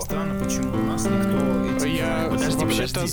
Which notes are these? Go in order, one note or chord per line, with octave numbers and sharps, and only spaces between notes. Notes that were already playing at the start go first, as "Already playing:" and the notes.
G3
C4
A2
G3
C4
C4
A2
C4
A2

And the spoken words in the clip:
Странно, почему у нас никто этим не Я занялся. Подожди, вообще-то подожди.